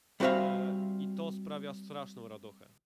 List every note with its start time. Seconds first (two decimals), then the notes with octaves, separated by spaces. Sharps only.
0.20 G3 C4 F#4 C5 E5 F5